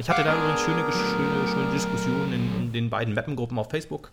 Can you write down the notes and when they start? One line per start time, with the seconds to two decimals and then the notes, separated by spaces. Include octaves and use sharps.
0.10 G#3 F5 F#5 D6
0.28 B3 D4 G#4 A#4
0.94 F#3 A3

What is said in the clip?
Ich hatte da übrigens schöne, schöne, schöne Diskussionen in, in den beiden Mappen-Gruppen auf Facebook.